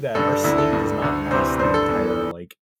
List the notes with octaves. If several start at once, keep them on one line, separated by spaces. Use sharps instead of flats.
G2 D3 A4
D2 D3 E4
A4
G2 D3
D2 D3
D2 C3 E3 C5
G2 D3 C5
A4
E2 E3